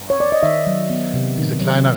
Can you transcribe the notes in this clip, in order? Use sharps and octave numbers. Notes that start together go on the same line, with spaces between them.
C#5
D5
D#5
D#3 E5
F#3
B3
C3
D#3
F#3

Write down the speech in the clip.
wollen. Diese kleine